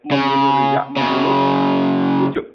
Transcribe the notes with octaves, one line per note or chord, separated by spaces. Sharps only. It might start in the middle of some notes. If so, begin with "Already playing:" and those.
C#3
F#2 C#3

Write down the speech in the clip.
membunuh riak, membunuh ujub.